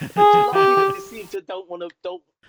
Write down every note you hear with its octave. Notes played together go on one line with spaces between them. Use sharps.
G#4
G4